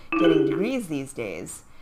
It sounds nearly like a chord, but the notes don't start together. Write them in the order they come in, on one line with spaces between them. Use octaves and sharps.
E4 D#4 G#4 G4